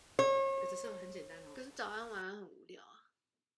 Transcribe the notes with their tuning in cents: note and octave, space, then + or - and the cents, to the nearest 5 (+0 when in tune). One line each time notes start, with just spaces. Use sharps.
C#5 -40